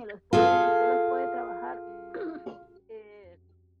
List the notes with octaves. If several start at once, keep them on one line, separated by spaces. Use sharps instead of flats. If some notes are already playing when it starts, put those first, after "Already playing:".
F4 G#4 A4